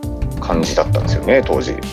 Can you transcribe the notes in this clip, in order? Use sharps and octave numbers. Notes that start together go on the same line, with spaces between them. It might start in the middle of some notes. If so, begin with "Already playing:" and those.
C3
C2
F#3 G#3
F4
G#2
A1 D2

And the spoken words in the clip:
感じだったんですよね当時。